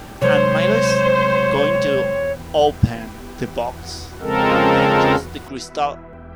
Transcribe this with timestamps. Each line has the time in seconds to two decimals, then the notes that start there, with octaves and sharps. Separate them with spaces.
0.22 C3 F#3 G#3 C5 C#5
4.21 C#3 F3 G#3 C4 A4 A#4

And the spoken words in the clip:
and Milo is going to open the box and then just the crystal